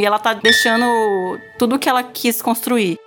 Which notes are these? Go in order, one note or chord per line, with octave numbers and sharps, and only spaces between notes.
A6 A#6